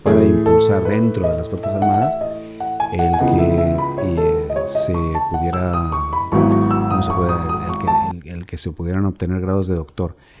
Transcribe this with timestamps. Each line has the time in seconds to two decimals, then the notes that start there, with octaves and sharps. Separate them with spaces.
0.06 A2 E3 A3 E4 G#4
0.46 A4
0.85 B4
1.24 D#5
1.63 E5
1.82 F#5
1.94 F#5
2.02 E5
2.21 D#5
2.60 F#5
2.80 G#5
2.99 F#5
3.13 G#5
3.19 C#2 C#3 E3 B3 D#4 F#5
3.39 E5
3.58 E5
3.78 B5
3.98 C#5
4.17 A4
4.50 D#5
4.56 C#5
4.75 D#5
4.94 C#6
5.15 A5
5.34 F#5
5.53 E6
5.73 D#6
5.92 C#6
6.13 B5
6.32 G#1 G#2 F#3 B3 E4 C#6
6.51 C#6
6.71 E6
6.91 D#6
7.10 C#6
7.29 D#6
7.49 D#6
7.69 C#6
7.87 A5